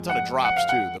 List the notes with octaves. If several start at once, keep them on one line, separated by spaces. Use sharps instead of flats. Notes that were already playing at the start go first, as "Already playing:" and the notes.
Already playing: F2 F3 G#3
F#5
F#5
F5
F#5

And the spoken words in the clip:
ton of drops too. The